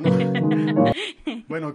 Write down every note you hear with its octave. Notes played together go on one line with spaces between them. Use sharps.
C#3 F#3 A#3 B4
D#3 G#3
A#2 G3 C#5